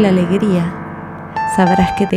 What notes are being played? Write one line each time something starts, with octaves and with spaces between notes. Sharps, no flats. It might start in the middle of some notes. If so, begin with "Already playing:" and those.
Already playing: G1 F2 E3 A3
A5
G5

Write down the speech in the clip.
la alegría, sabrás que te